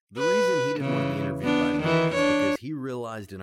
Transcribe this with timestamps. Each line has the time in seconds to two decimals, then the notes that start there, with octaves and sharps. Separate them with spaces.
0.18 B4
0.80 C#3 E3
1.43 B3 D4
1.80 D#3 E3
2.14 D4 C#5